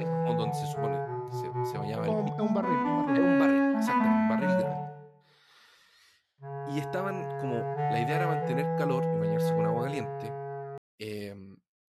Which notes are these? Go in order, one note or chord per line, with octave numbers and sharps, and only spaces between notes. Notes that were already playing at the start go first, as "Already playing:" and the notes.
Already playing: E3
D3
C#3
B2
B2
B2
D3
E3
D3
A3
B3
D4
C#4
A3
B3
A3
F#3
D3
C#3
D3
D3
E3
C#3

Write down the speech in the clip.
es como donde se supone que se, se bañaba el Como es un barril, un barril. Es un barril, exactamente, un barril grande. Y estaban como, la idea era mantener calor y bañarse con agua caliente. eh,